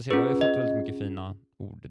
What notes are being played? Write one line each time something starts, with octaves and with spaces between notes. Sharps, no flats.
C#4 F4 G#4 B4
D#5